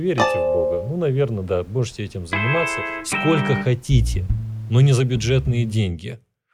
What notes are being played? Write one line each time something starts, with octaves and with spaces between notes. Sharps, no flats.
G#4 C5 D5 A5
E4 G#4 A4 C5
D3 G3 A#4 E5 G5
A#1
F#2
A2
C#2
A2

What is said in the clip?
верите в Бога, ну, наверное, да, можете этим заниматься сколько хотите, но не за бюджетные деньги.